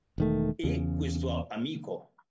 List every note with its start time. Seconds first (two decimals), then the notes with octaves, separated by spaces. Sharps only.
0.18 E1 D#3 A3
0.63 E2 C#3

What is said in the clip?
E questo amico